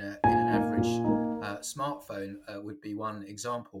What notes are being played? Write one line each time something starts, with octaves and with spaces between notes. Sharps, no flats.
A#2 G#5
A#3 D#4
A#2
A#3 D#4